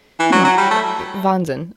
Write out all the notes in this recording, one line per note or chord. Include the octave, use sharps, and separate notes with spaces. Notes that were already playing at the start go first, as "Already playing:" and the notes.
E3
F#3
F#3
G3
A3